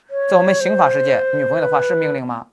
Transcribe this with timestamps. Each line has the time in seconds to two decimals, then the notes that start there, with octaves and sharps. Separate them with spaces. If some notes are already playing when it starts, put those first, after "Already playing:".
0.10 C#5
0.60 C5
1.61 B4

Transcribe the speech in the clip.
在我们刑法世界，女朋友的话是命令吗？